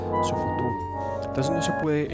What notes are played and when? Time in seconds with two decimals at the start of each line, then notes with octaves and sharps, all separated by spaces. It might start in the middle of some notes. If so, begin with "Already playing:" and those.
Already playing: F2 D#3 G#3 B3
0.13 B5
0.33 A#5
0.91 A#2 G#3 C#4
1.50 G#5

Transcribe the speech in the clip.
su futuro. Entonces no se puede,